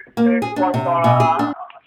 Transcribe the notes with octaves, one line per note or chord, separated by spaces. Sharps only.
A#3
G#4
D4
C3
B2
G#4
D4